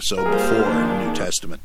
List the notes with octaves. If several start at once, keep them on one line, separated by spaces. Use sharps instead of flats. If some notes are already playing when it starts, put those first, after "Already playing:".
A#4
G3 A#3 F4 G#4 C5
D#3 A#3 D4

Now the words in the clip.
so before in New Testament